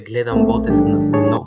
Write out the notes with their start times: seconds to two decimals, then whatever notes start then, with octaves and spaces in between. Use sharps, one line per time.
0.32 A#1 A3 A#3 C4
0.49 D2
0.68 G#2 D#3 F#3 D4 G4 A4
1.13 G#4 C#5 A5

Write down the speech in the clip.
гледам Ботев на, много,